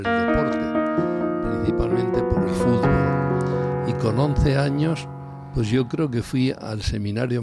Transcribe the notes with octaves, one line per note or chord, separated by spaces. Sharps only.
A#3
D#4
D#4
D#4
F3
D#4
A#3
F3
F#3
B3
F#2
B3
C#3
B3
F#3
B3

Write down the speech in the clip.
el deporte, principalmente por el fútbol. Y con 11 años, pues yo creo que fui al seminario